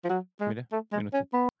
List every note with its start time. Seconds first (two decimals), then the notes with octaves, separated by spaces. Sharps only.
0.05 F3
0.10 F#3
0.41 G#3
0.72 A3
0.92 G#3
1.14 C#4
1.34 B3